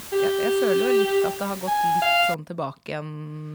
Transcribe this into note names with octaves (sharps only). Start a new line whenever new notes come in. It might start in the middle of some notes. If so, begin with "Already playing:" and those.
G4
G#5
F5